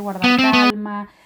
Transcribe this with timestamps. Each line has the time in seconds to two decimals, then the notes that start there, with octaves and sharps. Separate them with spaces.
0.24 B3
0.39 C4
0.53 B3